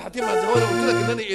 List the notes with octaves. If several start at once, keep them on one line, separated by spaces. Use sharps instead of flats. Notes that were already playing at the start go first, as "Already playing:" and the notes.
A4 F#5
A#2 F4 F6 A6 D7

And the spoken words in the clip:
هتفهم زي هو أنا قلت لك انني